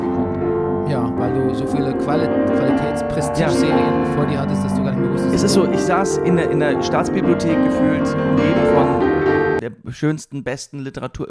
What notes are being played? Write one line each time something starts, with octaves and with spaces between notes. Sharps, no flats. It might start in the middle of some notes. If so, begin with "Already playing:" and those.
Already playing: G1 F2 F4 A4
G1
D3 F4 A4
G1
F2
A1 D#4 G4
C4
A2
C4
A1
A#3
F3 C4
A#3 D4
A1
C4 D#4
A2
A#3 D4
D#2 A#3 D4
D3
D#2
F3 C4
A#3
C4
D#2
D3
G1
G2
G1
F3 A#3
C4
G1
A#3 D4
G2
D4 F4
D#2 D#4 G4
F4 A4
D3
G4 A#4
D#2
F4 A4
F3 C4
A#3
D#2
C4
D3
C4 D#4
G1 A#3 D4
F2 C4 D#4
G1 C4
D#3 A#3
C4
G1
A#3 D4
F2
F4 A4
A#4
D#2 F4 A4
D3 D#4 G4
A4
D#2 D#4 G4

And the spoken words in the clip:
geguckt. Ja, weil du so viele Quali Qualitäts-Prestige-Serien vor dir hattest, dass du gar nicht mehr wusstest, Es ist so, ich saß in der, in der Staatsbibliothek gefühlt, umgeben von äh, der schönsten, besten Literatur.